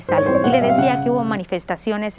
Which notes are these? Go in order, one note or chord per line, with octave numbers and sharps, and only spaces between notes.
G#2 C5
C#5
E3 G3 C4 C5
C#5
B2 F#5
F5
G3 C4 E5
F5
C#3 F#5